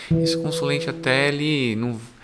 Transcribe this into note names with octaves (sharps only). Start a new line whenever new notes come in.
E3